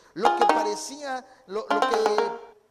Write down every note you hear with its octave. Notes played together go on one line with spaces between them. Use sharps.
F4 G#4
G#4
D#4 G4
D4 F4
C4
G#3
G#3
A#3